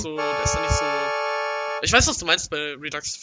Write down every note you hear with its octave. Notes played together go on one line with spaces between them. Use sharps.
A4 D5 G#5 C#6 F6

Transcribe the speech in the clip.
so, der ist dann nicht so. Ich weiß, was du meinst bei Redux.